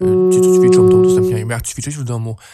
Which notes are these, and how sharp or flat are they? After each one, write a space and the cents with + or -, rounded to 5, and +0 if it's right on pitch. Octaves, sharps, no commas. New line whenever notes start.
F#3 -10